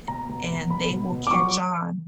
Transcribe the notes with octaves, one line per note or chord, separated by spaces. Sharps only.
B2 A#5
B2
B2
B2 B5
B2
B2
D6
F#3 C#6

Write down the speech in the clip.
it and they will catch on